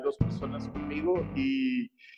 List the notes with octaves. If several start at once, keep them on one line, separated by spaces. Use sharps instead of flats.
A2 E3 F#3 A3
D1 A2 C4
F1 C2 D3 D4
G#1 G2 E3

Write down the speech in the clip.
dos personas conmigo y